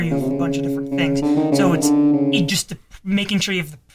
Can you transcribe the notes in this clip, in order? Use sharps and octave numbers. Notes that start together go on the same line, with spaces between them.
A#2
C#3
C3
C#3
C#3
D3
D#3
C#3
D#3
D3
C#3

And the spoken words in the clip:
You have a bunch of different things. So it's it just the, making sure you have the